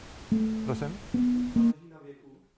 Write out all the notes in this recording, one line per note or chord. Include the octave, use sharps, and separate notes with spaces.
A3
B3
A#3